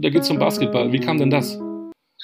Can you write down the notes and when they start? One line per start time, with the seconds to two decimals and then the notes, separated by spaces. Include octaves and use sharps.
0.15 C#4
0.36 G#3
0.57 G#3
0.77 B2
0.97 B2
1.19 B2
1.39 G#3
1.60 E4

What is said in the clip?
Der geht zum Basketball. Wie kam denn das?